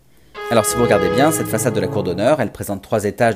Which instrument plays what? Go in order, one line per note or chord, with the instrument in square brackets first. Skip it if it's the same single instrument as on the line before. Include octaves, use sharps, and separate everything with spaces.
[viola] G#4
[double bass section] C2 [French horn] E3
[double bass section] A2 D#3 F3
[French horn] A2 [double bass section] C#3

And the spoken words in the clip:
Alors si vous regardez bien, cette façade de la cour d'honneur, elle présente trois étages